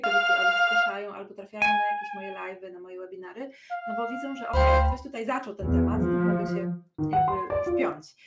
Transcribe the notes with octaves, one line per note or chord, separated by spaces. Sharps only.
F5
G#5
F5
D2 C5 G5 B5
E2
F3
D#3
F#5
C6
D5
F4